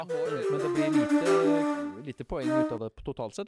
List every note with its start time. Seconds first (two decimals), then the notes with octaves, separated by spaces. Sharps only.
0.09 B4
0.26 A4
0.42 G4
0.59 F4
0.75 D#4
0.93 D4
1.09 D4
1.26 G4
1.43 D4
2.43 D#4